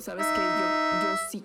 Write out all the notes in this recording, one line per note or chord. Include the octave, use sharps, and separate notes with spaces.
D#4 E5